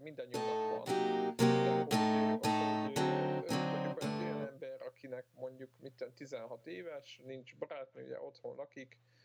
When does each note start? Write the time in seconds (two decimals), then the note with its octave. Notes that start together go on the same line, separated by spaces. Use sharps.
0.34 A2 A3 D#4 A4
0.86 C3 F#3 A#3 D#4 G4
1.39 C3 F#3 A#3 D#4 G4
1.91 A2 A3 D#4 A4
2.43 A2 A3 D#4 A4
2.96 D3 F#3 C4 D#4
3.49 D3 F#3 C4 D#4
4.01 G2 D3 A3